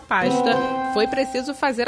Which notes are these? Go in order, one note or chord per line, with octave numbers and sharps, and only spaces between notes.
B3 C4
C5 G5